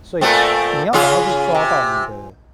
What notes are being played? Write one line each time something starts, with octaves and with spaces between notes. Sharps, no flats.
A#2 A3 C4
C#3 F4 G#4
C3